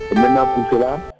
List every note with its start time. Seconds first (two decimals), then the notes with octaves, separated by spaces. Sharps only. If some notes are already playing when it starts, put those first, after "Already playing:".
Already playing: A4
0.16 G4 G5